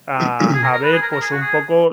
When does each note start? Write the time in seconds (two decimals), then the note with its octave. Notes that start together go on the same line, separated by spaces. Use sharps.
0.54 G#4
0.63 A#4
0.73 A#4
0.83 B4
0.93 G#4
1.02 A#4
1.12 A#4
1.21 G#4
1.32 F#4
1.41 G#4